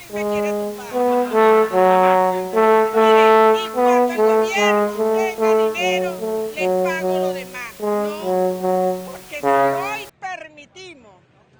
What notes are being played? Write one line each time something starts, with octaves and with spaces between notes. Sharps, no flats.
G#3
B3
A3
F#3
A3
A3
B3
A3
G#3
A3
A3
F#3
A3
F#3
F#3
G#3
F#3
F#3
C#3